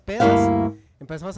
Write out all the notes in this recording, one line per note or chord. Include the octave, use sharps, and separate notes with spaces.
D2 G2 D#3 A#3 E4 F5